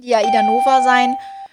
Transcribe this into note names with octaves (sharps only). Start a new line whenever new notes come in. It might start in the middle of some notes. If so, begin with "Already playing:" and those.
G5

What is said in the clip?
die Aida Nova sein.